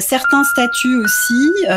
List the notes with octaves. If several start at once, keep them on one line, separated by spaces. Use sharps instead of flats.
F6
F#6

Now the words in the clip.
certains statuts aussi.